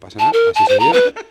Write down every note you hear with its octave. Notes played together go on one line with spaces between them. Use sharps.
A5
A#4
A5
C5
A#5
B4